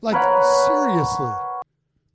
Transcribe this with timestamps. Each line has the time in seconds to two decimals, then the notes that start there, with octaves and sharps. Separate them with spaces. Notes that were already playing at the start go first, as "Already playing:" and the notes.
0.12 A#4 B4 C#5 F#5